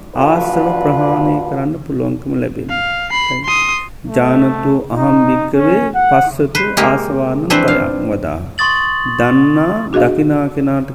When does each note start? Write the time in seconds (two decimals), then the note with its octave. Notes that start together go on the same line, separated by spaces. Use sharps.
0.14 A1 D2 D3 F4 B4
2.69 F5
3.10 B5 C7
3.44 C6 D#6
4.07 A3
4.93 D#4
5.54 C#4
5.94 F#5
6.55 B4 C5
6.77 G#3 A#3 G4 A#4
7.50 E3 C4 D4 B4 C5
7.68 F5
8.58 C6 C#6 D#6 A6 F#7
9.93 D4 F#4 G#4 D#5 F5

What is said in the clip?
ආශ්‍රව ප්‍රහාණය කරන්න පුළුවන්කම ලැබෙන. කයි. ජානතු අහම් භික්කවේ පස්සතු ආසවානං කයන් වදා. දන්නා දකිනා කෙනාට